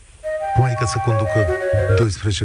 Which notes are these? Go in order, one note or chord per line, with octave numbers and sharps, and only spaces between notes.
D#5
G5
G5
C#6
G5
C#5
D#5
F#4
C#5
C5
A#4